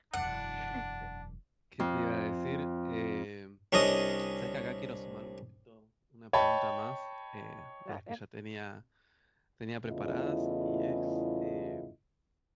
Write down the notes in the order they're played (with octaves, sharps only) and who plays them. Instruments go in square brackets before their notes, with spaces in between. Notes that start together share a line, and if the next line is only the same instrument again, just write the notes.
[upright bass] E1 F#2 [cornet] D4 [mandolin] F#5
[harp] F2
[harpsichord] C2 C#4 D4 D#5 D#6
[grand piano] C#5 D#5 G5 A5 B5
[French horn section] E2 C#3 A3 E4 F4 D#5